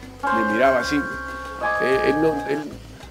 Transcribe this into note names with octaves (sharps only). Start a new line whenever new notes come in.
C#4 C5
D#5 G#5 D6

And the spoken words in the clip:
me miraba así, él, él no, él